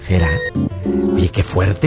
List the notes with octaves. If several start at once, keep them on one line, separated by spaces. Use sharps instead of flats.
B4 A#6
F#2 C#3 G3 A3 C4 D4
F#2
G3 G#3 C#4 F4 F#4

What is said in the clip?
¿Será? Oye, qué fuerte.